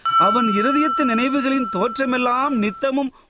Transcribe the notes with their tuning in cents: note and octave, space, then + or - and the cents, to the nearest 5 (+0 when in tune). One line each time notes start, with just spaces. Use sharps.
E6 +25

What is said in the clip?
அவன் இருதயத்து நினைவுகளின் தோற்றமெல்லாம் நித்தமும்